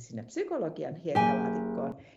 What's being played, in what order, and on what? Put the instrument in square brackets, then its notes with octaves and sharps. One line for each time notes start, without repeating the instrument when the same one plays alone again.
[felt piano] F#1 [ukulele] G4 G#5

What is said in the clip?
sinne psykologian hiekkalaatikkoon,